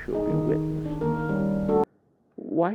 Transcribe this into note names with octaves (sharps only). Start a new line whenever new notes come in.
D#4 G#4
D#3
D4
D#3 A#3 A#4
G3 C#4
A3 D4 F#4 A4